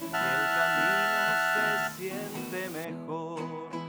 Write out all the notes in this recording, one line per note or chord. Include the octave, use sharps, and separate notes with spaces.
E5 F#5 A5 F6 F#6